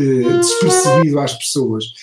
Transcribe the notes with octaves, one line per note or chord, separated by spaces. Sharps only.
F4
A#4
F#4
C5